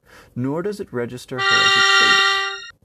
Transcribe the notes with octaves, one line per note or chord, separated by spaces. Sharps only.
G4 F6 A#6